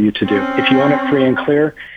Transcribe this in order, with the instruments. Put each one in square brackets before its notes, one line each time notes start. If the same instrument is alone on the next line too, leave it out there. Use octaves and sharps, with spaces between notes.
[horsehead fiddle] C4 C#4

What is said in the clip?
you to do. If you own it free and clear,